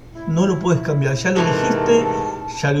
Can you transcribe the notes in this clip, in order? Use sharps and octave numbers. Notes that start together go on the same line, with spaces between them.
E4
G#2 C3 E3 A3 D#4 A#4 A5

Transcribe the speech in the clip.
no lo puedes cambiar, ya lo dijiste, ya lo